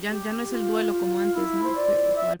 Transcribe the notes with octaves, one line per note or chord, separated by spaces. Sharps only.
G4
F4
F4
E4
C5
D5
E5